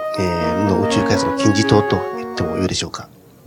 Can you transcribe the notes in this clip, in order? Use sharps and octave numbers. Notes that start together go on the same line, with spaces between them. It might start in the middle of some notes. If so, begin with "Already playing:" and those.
Already playing: D#5
D#4
A#3
A#3
D#5
C#4 C#5
C#4 B4
C#4 C#5
G#4
F#4
A#3
A#3 D#5